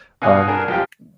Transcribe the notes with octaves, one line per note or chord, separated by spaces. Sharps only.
B2 F5 G#5 D#6 F#6
D4 G#4 A#4
F2 F4 G4 G5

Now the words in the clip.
Ähm,